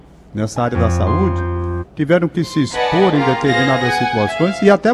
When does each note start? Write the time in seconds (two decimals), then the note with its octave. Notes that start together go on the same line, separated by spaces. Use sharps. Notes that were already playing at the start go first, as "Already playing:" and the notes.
0.56 G#5
0.75 F2
1.07 C6
1.38 G6
2.41 C6
2.74 B4 D5 D#5 F#5 G#5 A5
3.14 A#3 F4 G4 G#4 F5 A#5
3.46 B3 G#4 C5 F5 A#6
3.83 F#5 G#5
4.32 E5 F5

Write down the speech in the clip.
nessa área da saúde, tiveram que se expor em determinadas situações e até